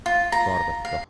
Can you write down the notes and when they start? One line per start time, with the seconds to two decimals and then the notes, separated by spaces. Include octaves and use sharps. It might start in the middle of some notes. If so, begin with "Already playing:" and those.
0.06 F4
0.32 A#5
0.85 F5